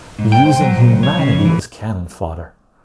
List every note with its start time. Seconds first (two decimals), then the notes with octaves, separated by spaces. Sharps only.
0.19 G#2
0.32 G5
0.45 C5
0.61 F#3
0.76 A#2
0.90 C#2
1.03 C#5
1.19 C#3
1.32 F2
1.45 E3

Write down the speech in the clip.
Using humanity as cannon fodder,